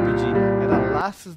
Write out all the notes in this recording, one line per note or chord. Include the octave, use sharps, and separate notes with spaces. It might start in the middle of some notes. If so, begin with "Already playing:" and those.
Already playing: C2 A#2 G3 F4 G4
A#2 G3
C2 G4